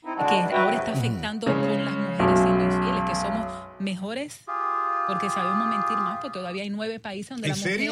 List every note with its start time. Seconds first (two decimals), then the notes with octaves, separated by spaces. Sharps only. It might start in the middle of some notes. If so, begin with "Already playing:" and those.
0.05 C4 D#4 E4
0.17 D3 G#3 D4 F#4
0.39 E3 G3
0.51 F#4 B4 E5 G5
0.67 C#3 E3 F#3
1.46 C#3 G#3 C#4
2.19 B1 F#2
4.47 F4 G4 G#4